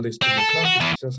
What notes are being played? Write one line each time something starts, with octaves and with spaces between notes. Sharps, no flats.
C4
A4
A4
F#4
E2